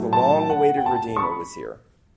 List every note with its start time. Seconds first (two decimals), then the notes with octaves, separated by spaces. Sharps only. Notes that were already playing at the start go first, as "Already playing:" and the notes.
Already playing: A2 F#3 A3
0.13 A5
0.49 F#5
0.77 G5
0.86 A5
1.16 C#6
1.23 B5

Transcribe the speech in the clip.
The long awaited Redeemer was here.